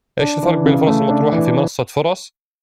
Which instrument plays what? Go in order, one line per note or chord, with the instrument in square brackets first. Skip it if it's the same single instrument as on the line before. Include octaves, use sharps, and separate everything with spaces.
[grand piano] D4
E3
C#3
A3
D4
E3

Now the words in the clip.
إيش الفرق بين الفرص المطروحة في منصة فرص